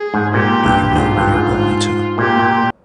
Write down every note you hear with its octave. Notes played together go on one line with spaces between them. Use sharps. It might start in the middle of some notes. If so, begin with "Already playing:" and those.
Already playing: G#4
G#2
A#2 G4
G2
G#2 F4
G2
G#2
A#2 G4
A#2